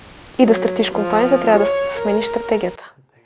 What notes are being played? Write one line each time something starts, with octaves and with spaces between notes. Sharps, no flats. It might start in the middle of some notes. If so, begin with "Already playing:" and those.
F#3
F3
C#5
A#4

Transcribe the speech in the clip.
И да стартиш компанията, трябва да смениш стратегията,